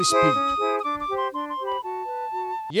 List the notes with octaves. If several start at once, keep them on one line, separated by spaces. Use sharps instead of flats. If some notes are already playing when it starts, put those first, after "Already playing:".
Already playing: D#6
E4 G#4 C5
C#4
E4 G#4 C5
D#6
D4 D6
D6
G4 C5
C6
D4 C6
C6
G4 C5
B5
F#4 A5
B4
F#4